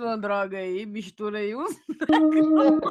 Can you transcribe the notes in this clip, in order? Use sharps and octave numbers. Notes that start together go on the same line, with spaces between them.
D#4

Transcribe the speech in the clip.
uma droga aí, mistura aí uns.